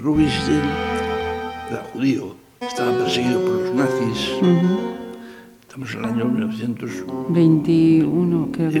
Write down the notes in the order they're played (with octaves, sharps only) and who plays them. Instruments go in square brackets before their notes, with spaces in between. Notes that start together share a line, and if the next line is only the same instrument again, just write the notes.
[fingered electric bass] E2 F#3 G#3 [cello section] B3 [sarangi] A4 [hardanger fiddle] D#5 G5
[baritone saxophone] B3
F#4
F2
F#3
C3
C#2
C3
C4
F#3
A#3
[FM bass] A3
[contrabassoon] F#2
C3
C3
A#1
G1
D#1